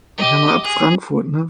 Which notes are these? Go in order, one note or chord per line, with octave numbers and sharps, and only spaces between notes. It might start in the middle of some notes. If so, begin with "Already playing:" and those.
G4 D#5
G#4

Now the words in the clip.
ich sag mal, ab Frankfurt, ne?